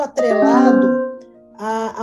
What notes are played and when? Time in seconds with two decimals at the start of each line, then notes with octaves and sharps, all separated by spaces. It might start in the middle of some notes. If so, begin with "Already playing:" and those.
0.19 D#5
0.31 G4
0.42 C#4
0.54 B3
0.65 C5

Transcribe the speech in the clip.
atrelado a,